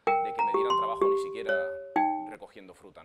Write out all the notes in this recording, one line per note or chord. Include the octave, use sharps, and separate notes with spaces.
A#4 G5
A#5
G4
C6
G4
C#5
D#4 G5